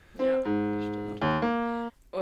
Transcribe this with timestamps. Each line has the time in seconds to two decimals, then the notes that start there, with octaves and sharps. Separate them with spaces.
0.19 C4
0.45 G#2
1.22 D#2
1.42 A#3